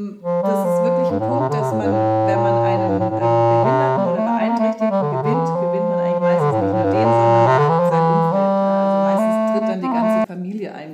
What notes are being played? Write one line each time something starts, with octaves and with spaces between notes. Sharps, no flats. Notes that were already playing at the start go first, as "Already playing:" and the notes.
F3
G3
F3
G2
A2
A#2
C3
D3
C3
A2
G2
A2
A#2
A2
G2
A2
A2
A#2
C3
G3
F3
A3
A#3
A3
A#3
A3
A3
G3
D3
C3
D3
E3
F3
F3
D3
A2
G2
A2
G2
A2
A#2
C3
D3
E3
F3
E3
G3
A3
A3
C4
A#3
A3